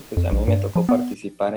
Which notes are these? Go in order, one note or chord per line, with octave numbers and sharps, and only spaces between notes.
F2
A#1
G2
F3
B3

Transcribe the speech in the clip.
pues a mí me tocó participar